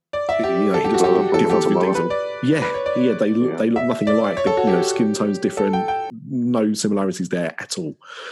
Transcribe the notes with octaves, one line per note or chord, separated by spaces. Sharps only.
D5
E5
G4
A4
G4
F#4
G4
A4
G4
B4
D5
B4
C#5
D5
E5
D5
C#5
A4
F#4
G4
A4
G5
G5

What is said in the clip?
you know, he looks Brother completely from different to Vin mother. Diesel. Yeah, yeah, they look Yeah. they look nothing alike. The, you know, skin tone's different. No similarities there at all.